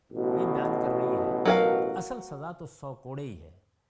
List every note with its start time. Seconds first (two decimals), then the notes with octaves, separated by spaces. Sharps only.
0.13 A1 B2
1.45 F#3 A#4 F5